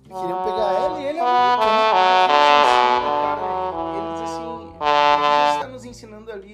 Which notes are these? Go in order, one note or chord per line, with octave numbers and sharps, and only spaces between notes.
F#3
B3
A3
F#3
D3
B2
D3
F#3
E3
D3
D3